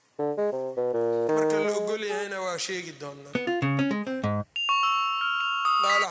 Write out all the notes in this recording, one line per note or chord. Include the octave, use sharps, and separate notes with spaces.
D3
G#3
C3
B2
A#2
D#3
G#3
G#4
B3
F4
C#3
C#4
G#3
C4
G#2
F7
C#6
E6
F6
F7
D#6
B6